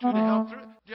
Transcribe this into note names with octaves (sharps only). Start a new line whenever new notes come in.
B3
A3